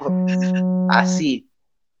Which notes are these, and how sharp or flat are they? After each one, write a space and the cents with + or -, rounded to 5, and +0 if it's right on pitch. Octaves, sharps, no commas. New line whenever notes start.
F#3 -15